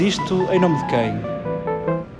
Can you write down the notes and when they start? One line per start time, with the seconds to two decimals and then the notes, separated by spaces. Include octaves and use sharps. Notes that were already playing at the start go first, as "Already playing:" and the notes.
0.19 D3 B5
0.40 A5
0.57 B5
0.61 C4 A5
0.83 G#5
1.04 E3 F5
1.24 D5
1.45 E3 B4
1.67 A4
1.88 E3 C5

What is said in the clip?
isto em nome de quem?